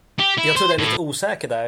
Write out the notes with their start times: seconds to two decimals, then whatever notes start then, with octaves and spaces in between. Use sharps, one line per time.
0.19 G4
0.38 E4
0.56 C5
0.78 A2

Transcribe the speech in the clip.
jag tror det är lite osäker där.